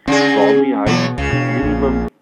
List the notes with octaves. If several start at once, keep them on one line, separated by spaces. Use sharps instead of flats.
C#3 C#4 G#4
E2 B2 F#3
C#2 C#3
B2 D4
A#1 A#2